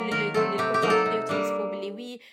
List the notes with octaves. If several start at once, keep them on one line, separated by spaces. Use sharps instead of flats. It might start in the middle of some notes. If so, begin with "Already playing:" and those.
Already playing: F#3 A#3
D#3 A#4
F#3 A3 C4 A4
C3 G4
G4
F#3 A#3 D#4
A4
C3
G3 A#3 D4